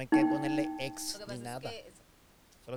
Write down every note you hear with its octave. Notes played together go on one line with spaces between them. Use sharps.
D#4 G5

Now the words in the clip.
hay que ponerle ex Lo que ni pasa nada. es que. es- Eso es lo